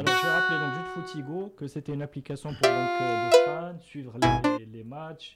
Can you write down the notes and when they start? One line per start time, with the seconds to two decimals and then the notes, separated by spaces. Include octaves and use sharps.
0.07 F#4
2.63 F4 G4 D5 E5
3.32 B4 E5
4.22 G#1 B2 E4 G#5
4.44 D4 C5